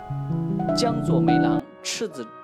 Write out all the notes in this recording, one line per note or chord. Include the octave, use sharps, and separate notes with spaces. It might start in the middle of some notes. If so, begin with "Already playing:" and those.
Already playing: F#5
C#3
E3
G3
F#5
D4 E5
C#3
E3
D4 F#5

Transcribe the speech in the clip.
江左梅郎赤子。